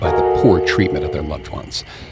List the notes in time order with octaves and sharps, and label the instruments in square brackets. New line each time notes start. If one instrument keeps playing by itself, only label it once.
[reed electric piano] F#4 A4 A#4 D#5 F5 G#5